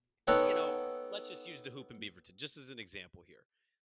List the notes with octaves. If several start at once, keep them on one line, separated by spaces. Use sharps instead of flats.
B3 D#4 A4 C#5 F#5 G5